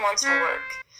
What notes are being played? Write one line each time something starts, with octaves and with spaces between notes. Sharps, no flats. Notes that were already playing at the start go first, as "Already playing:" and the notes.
C#4 C5